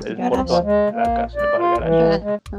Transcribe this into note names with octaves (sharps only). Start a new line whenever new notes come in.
B3
C4
F3
G#3
A#3
D5
F4
E3
G#3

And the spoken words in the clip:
el portón, la casa, para el garage. Para, uh.